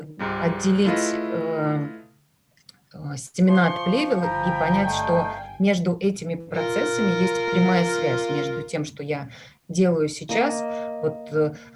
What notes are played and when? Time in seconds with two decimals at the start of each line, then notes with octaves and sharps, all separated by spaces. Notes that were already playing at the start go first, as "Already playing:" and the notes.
0.19 C#2 G#2 G3
0.85 A3 E4 F4 G#4 B4 D#5
3.48 F3 C6 C#6
4.20 G1 G5 G#5 A#5 B5 E6 G6
4.85 A3 D#4 D5 F5
6.54 F4 A#4
10.29 A#3 D#5